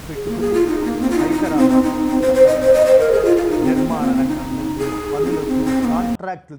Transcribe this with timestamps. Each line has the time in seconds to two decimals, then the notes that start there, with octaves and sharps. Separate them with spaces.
0.15 G#4
0.28 A#3
0.41 G#4
0.54 F4
0.67 D#4
0.84 A#3
1.01 C4
1.10 F4
1.18 D#4
1.32 D#4
1.44 D#4
1.57 C4
1.70 C4
1.83 D#4
2.08 C4
2.22 C5
2.34 C5
2.47 D#5
2.61 C5
2.73 D#5
2.86 C5
2.99 A#4
3.12 G#4
3.25 F4
3.37 F4
3.50 D#4
3.63 C4
3.76 C4
3.88 A#3
4.02 C4
4.15 C4
4.28 D#4
4.79 G#4
5.25 C4
5.30 D#4
5.48 C4
5.65 C4
5.82 C4
5.85 A#3